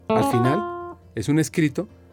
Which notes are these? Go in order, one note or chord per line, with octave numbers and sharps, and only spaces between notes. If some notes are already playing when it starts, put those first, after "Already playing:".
A3
C#4
F#4
F4